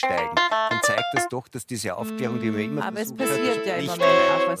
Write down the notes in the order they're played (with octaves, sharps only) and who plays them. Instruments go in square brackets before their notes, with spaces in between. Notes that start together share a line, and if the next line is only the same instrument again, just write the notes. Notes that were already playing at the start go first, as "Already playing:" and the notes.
[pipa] C4
A#3
F4
A3
F4
D5
F5
F4
[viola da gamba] A3
E4 A4
[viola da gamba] C4 E4 F#4 [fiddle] C5 C#5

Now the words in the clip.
steigen, dann zeigt das doch, dass diese Aufklärung, die man immer Aber es versucht passiert hat, ja im Moment greift, auch was.